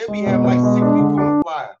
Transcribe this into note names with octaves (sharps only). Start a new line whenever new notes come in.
G#3
B2
B2
G#3
D4
D3
D4